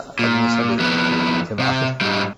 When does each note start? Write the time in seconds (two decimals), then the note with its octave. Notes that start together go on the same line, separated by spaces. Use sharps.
0.19 A#2
0.79 F2 B3
1.60 C3
2.01 G#2 G3